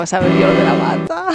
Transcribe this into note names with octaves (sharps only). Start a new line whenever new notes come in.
F#2 E3 G3